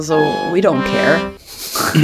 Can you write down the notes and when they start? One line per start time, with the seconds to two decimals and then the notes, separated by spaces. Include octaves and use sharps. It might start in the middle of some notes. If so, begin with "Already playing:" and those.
0.11 G1 F2 G#5
0.73 G3 C4